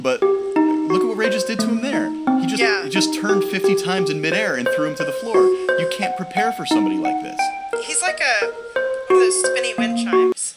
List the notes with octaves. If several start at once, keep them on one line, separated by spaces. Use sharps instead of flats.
G4
D#4
F#4
C5
A3
D#4
C4
G4
D#4
G4
G4
G4
C5
C5
C5
F#4
C5
F#5
F#5
D#4
F#5
G5
A#4
D#5
A#4
C5
F#4
C5
A#3
F#4